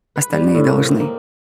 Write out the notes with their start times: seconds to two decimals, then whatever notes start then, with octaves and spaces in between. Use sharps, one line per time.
0.16 B4
0.32 G3
0.55 A2
0.69 A#3
0.85 C4
1.00 A#3